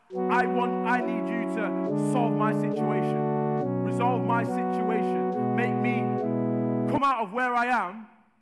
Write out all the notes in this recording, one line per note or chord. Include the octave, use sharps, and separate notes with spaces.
F#3 B3 F#4
F#3 C#4 E4
D3 G#3 D4
D3 A3 D4 F#4
B2 F#3 C#4
F#3 B3 F#4
B2 G#3 B3 F#4
B2 G#3 B3 E4